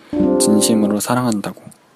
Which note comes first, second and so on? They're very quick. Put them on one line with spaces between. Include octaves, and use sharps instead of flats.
D4 F4 G3 C4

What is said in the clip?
진심으로 사랑한다고.